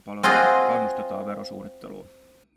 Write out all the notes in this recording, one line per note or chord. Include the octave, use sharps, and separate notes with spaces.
C4 F4 F#4 G#4 D#5